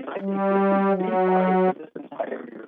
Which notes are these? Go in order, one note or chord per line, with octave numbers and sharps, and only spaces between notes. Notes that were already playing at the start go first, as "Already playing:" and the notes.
G3
F#3